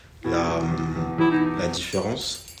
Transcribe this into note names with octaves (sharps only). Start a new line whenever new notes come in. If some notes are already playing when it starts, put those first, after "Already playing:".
B2 E4
E2
E2
E2
E2 E4
D#4